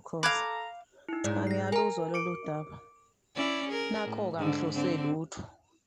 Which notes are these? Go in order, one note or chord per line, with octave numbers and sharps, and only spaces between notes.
A4 F5 A#5 B5 D6 F#6 G#6
D#4 E4
G#2 D5
A#6 C7
A#4 G#5 A#5
D6 C#7 D7
C#4 E4 D5
G#4 A#4
A2
G#2 D3
D3 C4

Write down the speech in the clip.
khoza. Cha ngiyaluzwa lolu daba. Nakho kangihlose lutho.